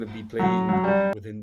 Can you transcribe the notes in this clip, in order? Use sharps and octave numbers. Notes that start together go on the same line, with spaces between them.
F#3
F#3
G3